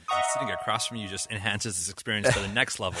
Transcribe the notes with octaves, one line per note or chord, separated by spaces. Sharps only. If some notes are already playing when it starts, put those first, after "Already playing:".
D#5 E5 F#5 A#5 C#6 D#6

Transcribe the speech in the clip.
And sitting across from you just enhances this experience to the next level.